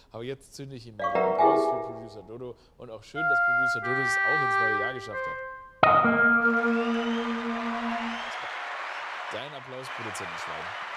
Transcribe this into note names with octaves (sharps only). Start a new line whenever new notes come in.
D5 F5 C#6
F#4 A#4 B4 E5 F#5 A#5
E4 G4 G#4 E5 G5 G#5
F5
G4
C5
D#5
A#3